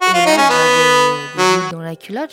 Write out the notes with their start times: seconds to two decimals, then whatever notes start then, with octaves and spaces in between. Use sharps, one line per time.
0.01 F#4
0.14 F4
0.26 D#4
0.38 C#4
0.50 B3
1.38 F#3